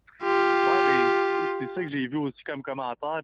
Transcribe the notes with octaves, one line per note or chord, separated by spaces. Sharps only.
F4 G4